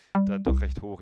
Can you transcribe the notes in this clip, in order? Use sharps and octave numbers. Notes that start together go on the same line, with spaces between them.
G3
C2